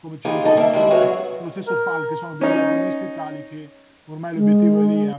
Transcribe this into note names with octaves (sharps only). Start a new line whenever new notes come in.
A#3 D#4 F4 G4 G#4 B4
G3 A3 D#4 A4 D#5
A#3 E5
G3 G#3 D4 E4
F#4 G#4 B4 C#5 E5 F5
F#3
A#4
C#4 D#4
G#3